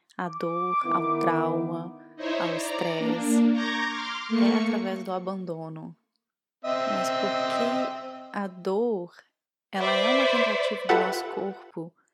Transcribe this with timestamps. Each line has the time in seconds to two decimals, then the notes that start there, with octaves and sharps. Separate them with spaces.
0.25 D6
0.85 D#3 B3 E4
2.16 D#4 E4 C5 C#5 E5
2.53 D5 A#5
2.98 A#3 D4
3.52 A#5 C#6 D6 G6 G#6 A#6
3.89 C6 D6 F6
4.28 A3 A#3 C#6 C#7
6.65 C4 D#5 E5
9.78 B4 C5 D5 E5
10.89 F4 G4 A4 B4 E5 F#5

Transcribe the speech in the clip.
à dor, ao trauma, ao estresse, é através do abandono. Mas porque a dor, ela é uma tentativa do nosso corpo